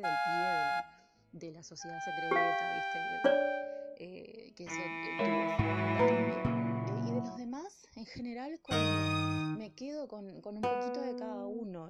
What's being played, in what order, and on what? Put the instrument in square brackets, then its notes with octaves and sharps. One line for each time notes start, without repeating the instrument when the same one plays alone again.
[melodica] F5 G#5
[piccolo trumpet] G5
[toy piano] G4 F5
D4 C#5 D5
[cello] E3
[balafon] G#3 A#4 C#5 [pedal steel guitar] E4
[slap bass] G#2 [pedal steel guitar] F#3 E4 F#4
[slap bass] A2 A#3 [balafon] B4 A#5 B5
[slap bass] A#2 C#3 A#3
[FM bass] G2 [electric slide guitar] D#3 [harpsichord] A#4 D#5 F#5 [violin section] D#6
[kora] B3